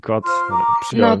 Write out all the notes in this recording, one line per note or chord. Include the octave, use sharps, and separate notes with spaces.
F4 C5 C6 F6
A#5 D6